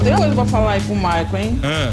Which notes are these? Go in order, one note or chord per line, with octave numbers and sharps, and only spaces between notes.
G#2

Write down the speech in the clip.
Tem coisa pra falar aí pro Marco, hein?